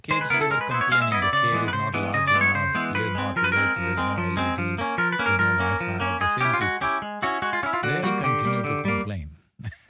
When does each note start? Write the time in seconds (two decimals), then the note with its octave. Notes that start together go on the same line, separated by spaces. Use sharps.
0.11 G#3 C5
0.21 B4
0.30 B3 E4 A#4
0.41 A4
0.51 G#3 A#4
0.61 B4
0.71 B3 E4 C5
0.81 C#5
0.91 G#3 F5
1.02 E5
1.11 B3 E4 D#5
1.22 D5
1.33 C#3 D5
1.52 E3 G#3 B3
1.68 B4
1.73 C#3 C5
1.94 E3 G#3 B3
2.14 C#3 D#5
2.27 D5
2.34 E3 G#3 B3
2.41 C#5
2.55 C#3 C5
2.75 E3 G#3 B3
2.95 F3 B4
3.15 G#3 C4
3.36 F3 A#4
3.44 B4
3.52 G#3 C4 A#4
3.76 F3
3.97 G#3 C4
4.18 F3
4.37 G#3 C4
4.58 F3
4.78 A#3 C#4
4.98 F3 A#4
5.12 B4
5.19 A#3 C#4
5.26 A#4
5.39 F3 A#4
5.59 A#3 C#4
5.81 F3
6.00 A#3 C#4
6.21 G#3 G#4
6.41 C#4 E4 G4
6.53 F4
6.61 G#3 F#4
6.81 C#4 E4 G4
7.02 G#3
7.22 C#4 E4 F#4
7.42 G#3 F#4
7.53 F4
7.63 C#4 E4 F#4
7.74 F4
7.83 D3 F#4
8.03 G3 A#3 F#4
8.24 D3 G4
8.45 G3 A#3
8.64 D3
8.85 G3 A#3